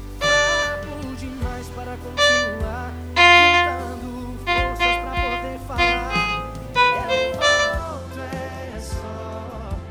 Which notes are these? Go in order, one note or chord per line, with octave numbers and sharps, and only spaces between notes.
D5
D5
F4
F4
F4
F4
F4
G#4
B4
C5
D5